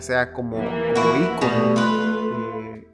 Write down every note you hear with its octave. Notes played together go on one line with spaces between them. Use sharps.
E3 A#3
E4 F#4
B2 G3 A3
F4 B4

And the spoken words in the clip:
sea como, como ícono,